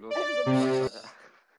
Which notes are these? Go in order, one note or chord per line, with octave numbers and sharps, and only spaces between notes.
D5
C3